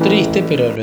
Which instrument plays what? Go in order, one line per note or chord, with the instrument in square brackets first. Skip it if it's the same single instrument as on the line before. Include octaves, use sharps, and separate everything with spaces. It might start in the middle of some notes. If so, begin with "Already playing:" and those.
Already playing: [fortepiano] A1 A2 E3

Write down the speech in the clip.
triste, pero lo